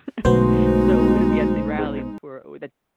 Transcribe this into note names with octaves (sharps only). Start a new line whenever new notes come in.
B1 D3 G#3 A3 B3 D#4 F#4 C5